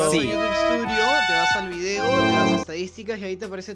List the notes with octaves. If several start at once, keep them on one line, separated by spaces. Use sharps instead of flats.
E4 D#5
F#5 A5
F#2 A2 C5 G5